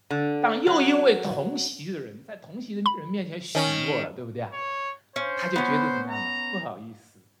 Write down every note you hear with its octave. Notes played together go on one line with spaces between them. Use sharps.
D3
F#3
B5
D#3 C#4
C#5
C#4 C5
B3 C#4
A#5